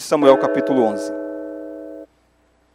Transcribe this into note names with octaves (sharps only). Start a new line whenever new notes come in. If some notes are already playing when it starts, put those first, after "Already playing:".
D#4 G#4 B4 C#5 E5 A5